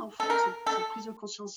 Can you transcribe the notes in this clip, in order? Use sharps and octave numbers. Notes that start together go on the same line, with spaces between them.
A4
A#4
A4